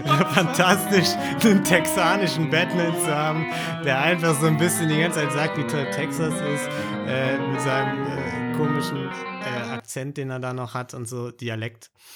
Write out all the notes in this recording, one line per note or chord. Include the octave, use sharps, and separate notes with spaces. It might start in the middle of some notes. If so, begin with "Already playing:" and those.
Already playing: F#4
D#4
E3
B3
E3
G#2 F#4
G3
F4
G#2
F2 C#4
D3
D4
F2
D#4 E4
E4
B3
F#3
C3
C3
A3 E4
D#4
F3
D#4
F3 F4
E4 A4
B3
B3 F4
E3 E4
E3
E3
C4
C4
A3
A2 F4
A3
G4
A3
G3 A4
B4
D#3
C5
D#4 B4
G3
A#2
A#3
G3
C#3
E2
G3 C5
B3
D3
G#2
A#3
A#3
C#3 C#5
F#3 A#4
D#4 A4
G#3 G#4
G#4
C#3
G#4
F2 A4
B3 A#4
B2
E2
D#4
F#3
F#3
C4
C4
G#3
A#3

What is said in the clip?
fantastisch, einen texanischen Batman zu haben, der einfach so ein bisschen die ganze Zeit sagt, wie toll Texas ist, äh, mit seinem äh, komischen äh, Akzent, den er da noch hat und so Dialekt.